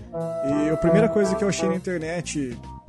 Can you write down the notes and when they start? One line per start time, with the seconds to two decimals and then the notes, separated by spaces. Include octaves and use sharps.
0.13 E3 E5
0.49 A3 E4 G4
0.87 E3
1.23 A3 E4 G4
1.58 E3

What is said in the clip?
E a primeira coisa que eu achei na internet